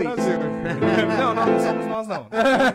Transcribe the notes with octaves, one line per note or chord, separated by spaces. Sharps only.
E3 A3 C4
A2 F3 A3 E4 A4
E3 A3 C4 F4 A4